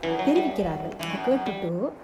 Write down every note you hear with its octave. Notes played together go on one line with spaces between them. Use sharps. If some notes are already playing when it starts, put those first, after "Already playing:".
F#2 E3
F#3
G3
E3
G2
F#2
F#2
G3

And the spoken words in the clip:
தெரிவிக்கிறார்கள். அதை கேட்டுட்டு